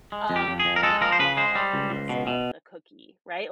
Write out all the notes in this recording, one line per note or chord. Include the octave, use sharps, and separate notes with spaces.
G#3
F2
G4
F2
G#4
F2
A#4
G#3 A4
F3 A#4
C5
C#3 B4
G#3 C5
G3
C#2
C#2
B2
B2